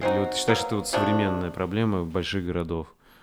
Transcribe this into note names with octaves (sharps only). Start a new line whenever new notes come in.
G#3 C4 D#4 F#4
B2 F#3 A#3
C3 F3 A3 D4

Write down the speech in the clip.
Или вот ты считаешь, это вот современная проблема больших городов?